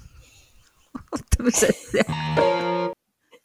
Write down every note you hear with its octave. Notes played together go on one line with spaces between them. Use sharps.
D#2 A#5
F4 A#4 C5 C#5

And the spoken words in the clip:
oota, mis asja?